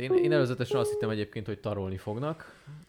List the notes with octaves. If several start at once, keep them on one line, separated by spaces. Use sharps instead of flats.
F#4
F4
G#4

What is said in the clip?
Én, én előzetesen azt hittem egyébként, hogy tarolni fognak.